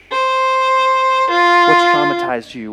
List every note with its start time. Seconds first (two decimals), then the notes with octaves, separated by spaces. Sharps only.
0.11 C5
1.30 F4